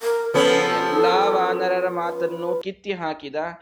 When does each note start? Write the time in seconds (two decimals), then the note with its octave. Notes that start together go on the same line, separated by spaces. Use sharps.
0.01 A#4
0.34 F3 B3 C#4 A4
2.06 B4